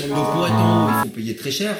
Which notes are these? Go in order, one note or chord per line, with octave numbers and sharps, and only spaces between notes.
G#3 B3 D#4 F#4
A2 G#3 B3 D#4 F#4
C#4 E4 A4 C#5